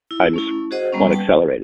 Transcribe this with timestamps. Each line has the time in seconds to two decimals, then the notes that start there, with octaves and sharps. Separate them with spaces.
0.11 E4
0.34 A3 C#4 E4
0.71 F#4 G#4 C5 D#5 F#5
0.92 G3 A#3 B3 C#4
1.09 B4 F#5 G5 A5